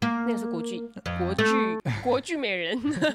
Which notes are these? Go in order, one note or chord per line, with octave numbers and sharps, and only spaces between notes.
A#3
F2
A3